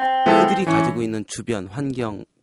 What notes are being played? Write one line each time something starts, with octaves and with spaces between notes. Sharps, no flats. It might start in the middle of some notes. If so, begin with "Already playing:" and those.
Already playing: C4
F3 G#3 B3 E4 A4
E3 C#4